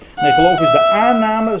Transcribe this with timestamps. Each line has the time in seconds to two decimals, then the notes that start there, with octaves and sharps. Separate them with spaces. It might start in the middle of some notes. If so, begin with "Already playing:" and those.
0.20 F#5
0.61 E5
1.02 E5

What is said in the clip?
Nee, geloof is de aanname.